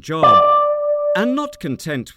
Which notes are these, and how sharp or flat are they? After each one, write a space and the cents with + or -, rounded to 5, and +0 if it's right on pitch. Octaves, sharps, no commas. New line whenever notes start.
D5 +5